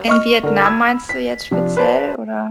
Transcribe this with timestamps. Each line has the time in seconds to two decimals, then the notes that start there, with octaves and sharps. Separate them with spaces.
0.08 D#5 C#6 F6
0.43 D3 A#4
0.62 B5 E6 G#6
1.09 B6
1.51 C3 F3 D4
1.77 B4 C5 D5 A5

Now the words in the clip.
In Vietnam meinst du jetzt speziell oder?